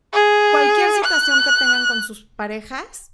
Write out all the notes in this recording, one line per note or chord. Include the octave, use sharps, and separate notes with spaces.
G#4
F#6